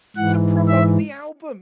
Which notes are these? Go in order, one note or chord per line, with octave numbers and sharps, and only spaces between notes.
G#2 E3 F#5
E5